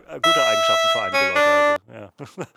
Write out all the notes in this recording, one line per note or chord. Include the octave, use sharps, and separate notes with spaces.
E5
C#4
D4